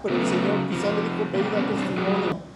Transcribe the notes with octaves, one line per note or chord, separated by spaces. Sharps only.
C#3 F#3 A3 B3
C3 F3
B2 G3 A#3 C4
B3 C#4
C4 D4
A#2 F#3 F#4 G#4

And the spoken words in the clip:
Pero el Señor quizás le dijo, ve y da testimonio.